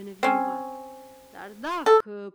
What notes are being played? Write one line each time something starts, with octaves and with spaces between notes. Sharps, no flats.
C4 C#4
A4